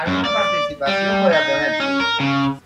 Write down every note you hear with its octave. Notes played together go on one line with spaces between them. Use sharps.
F#2
D5
G3
D#4
C#4
A#4
C#3